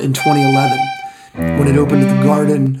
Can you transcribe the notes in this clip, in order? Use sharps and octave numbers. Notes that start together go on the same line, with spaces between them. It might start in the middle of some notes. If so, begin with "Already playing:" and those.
G5
E2
G3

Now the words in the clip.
in 2011 when it opened the Garden